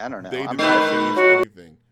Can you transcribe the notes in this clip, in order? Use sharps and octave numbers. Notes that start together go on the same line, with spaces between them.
D#3 G#3 D#4 B4
F#3 F#4